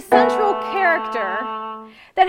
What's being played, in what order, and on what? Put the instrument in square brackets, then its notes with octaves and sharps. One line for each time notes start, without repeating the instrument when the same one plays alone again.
[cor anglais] A3 [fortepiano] B3 [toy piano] E5 F#5 G#5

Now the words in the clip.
central character that